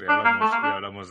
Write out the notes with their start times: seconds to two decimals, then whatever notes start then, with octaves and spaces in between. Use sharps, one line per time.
0.08 D4
0.24 A#3
0.41 A3
0.52 A#3
0.63 D4